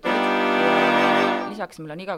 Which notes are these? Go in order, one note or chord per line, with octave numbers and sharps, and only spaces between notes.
G3 B3 D4 D#4 F4 G4